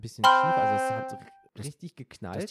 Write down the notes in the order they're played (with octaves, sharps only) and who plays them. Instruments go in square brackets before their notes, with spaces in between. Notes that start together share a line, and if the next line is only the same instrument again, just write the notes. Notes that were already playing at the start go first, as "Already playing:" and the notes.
[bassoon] C4 [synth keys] G5 G6 [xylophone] B5 C6 F6